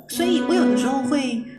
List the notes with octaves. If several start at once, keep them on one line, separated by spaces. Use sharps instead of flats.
B3 C#4 B4